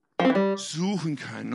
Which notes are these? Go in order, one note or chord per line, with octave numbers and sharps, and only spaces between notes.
F3
C4
E3
G3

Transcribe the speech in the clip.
suchen können.